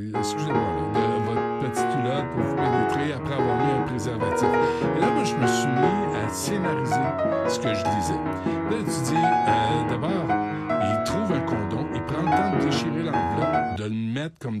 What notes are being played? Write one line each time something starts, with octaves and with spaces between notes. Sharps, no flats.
G#2 G#4
D#3
A#4
E2 G#4
D#3
A#2 G#4
A#2 G#4
A#2 F#4
E2
C#3 E3
F#2 F#4
G#4
F#4
E3
F#2
D#3
E2 G#4
F#4
D#3 G#4
E2
D#3
E2 B4
A#4
B2 G#4
A#4
E2
C#3 E3
A#2 G#4
A#2 F#4
F#4
E2 G#4
D#3
F#2
C#3 E3
G#2 A#4
D#3
F#5
F#2 E5
D#5
E3
C#5
A#2 B4
E5
E2 G#5
D#3
F#2
E3
G#2
E3
A#2
G#5
F#5
G#5
E2 G#5
D#3
G#2
E3
G#2 F#5
D#3
A#2 E5
F#5
E5
F#2
E3
E2
D#3
E2
D#3
G#5
F#2 F#5
C#3 E3
A#2
E2 G#5
D#3
E5
A#2 F#5